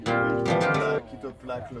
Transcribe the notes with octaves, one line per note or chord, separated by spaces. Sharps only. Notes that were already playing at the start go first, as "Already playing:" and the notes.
A#2 G3 C4 F4
E3 F3 G3
D3 G3 D#4 F4 G4
F#3 A3 A#4 D5